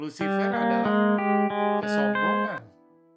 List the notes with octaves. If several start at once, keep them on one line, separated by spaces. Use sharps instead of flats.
G3
A#3
G#3
G4
G#3
G#3
C5